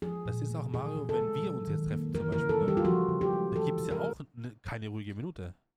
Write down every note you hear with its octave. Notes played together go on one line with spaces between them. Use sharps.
F3 G#4
A#2
A3
E3 G#4
C#3
A4
G#3
F#3
D#3
A#3
E3 A#4
A#4
C#3
A4
G3
G4
F4
F3 F#4
C#3
G4
G#3
E3 A4
C3
A#4